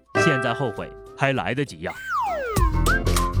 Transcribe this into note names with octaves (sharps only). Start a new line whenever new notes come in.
G4 E5